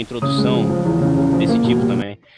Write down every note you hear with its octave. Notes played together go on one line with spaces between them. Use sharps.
C#3 D#6
G#3
F3
F3
E2
C#3
C#3
F3
A#3
B2
G3